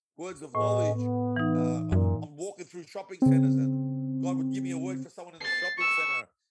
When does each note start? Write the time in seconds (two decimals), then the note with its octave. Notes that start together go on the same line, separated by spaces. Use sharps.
0.55 A2 B3 G#4 D#5
0.95 B3
1.36 E3 D#4
1.92 F#2 A#2
3.22 C#3 C4
5.41 A6 C7
5.77 C#6 E6